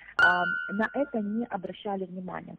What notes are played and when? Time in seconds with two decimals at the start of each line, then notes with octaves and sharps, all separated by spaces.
0.19 F6 F#6